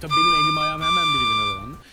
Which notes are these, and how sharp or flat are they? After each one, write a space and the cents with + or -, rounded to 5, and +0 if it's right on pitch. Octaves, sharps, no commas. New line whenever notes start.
D6 +35
D6 +10